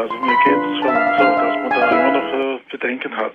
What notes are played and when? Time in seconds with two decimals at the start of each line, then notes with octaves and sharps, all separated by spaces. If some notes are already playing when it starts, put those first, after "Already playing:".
Already playing: F4 G#4 C5
0.10 C6
0.23 C6
0.28 B5
0.46 D4 F4 B4
0.82 A5
0.88 E5
0.95 F5
1.07 F5
1.18 D4 G#4 C5 F5
1.37 E5
1.71 G#5
1.82 F5
1.91 E4 G#4 B4 E5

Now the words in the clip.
Also mir geht es schon so, dass man da immer noch äh, Bedenken hat.